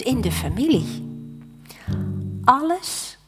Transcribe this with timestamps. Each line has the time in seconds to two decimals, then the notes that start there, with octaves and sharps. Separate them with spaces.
0.12 E2 D3
0.73 A#2 D3
1.88 G2 D3 F#3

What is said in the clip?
in de familie. Alles